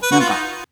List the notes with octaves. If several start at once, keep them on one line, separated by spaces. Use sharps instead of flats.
B4
F#4
F4
D#4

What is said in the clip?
なんか